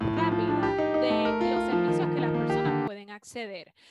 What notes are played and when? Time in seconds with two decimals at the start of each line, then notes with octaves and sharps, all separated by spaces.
0.01 A2
0.17 F3
0.32 F3
0.48 D4
0.63 G4
0.78 D#4
0.94 D#4
1.10 A3
1.25 A#4
1.41 F4
1.56 F4
1.72 F3
1.88 D#3
2.03 D#3
2.19 D#3
2.34 A#3
2.50 G4
2.65 D3